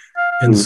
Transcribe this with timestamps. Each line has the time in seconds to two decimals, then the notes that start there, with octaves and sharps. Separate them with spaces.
0.17 F5
0.31 F5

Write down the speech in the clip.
And Mm.